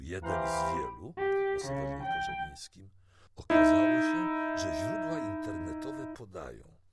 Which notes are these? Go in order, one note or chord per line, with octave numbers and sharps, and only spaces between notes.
E3 G4 C5 F5 A#5 B5
G4
C#3
G5
D#4 E4